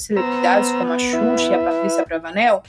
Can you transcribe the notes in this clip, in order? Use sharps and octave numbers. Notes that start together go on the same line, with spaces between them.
B3 C5 A#5 E6
E4 B4 E5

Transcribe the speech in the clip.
celebridades como a Xuxa e a Patrícia Bravanel,